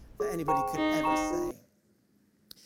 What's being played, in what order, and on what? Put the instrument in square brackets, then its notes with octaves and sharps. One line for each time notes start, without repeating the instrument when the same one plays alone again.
[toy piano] G#4
C5 G5 A#5 C#6
[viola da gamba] D#4 [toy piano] G#4
[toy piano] C5 G5 A#5 C#6
F4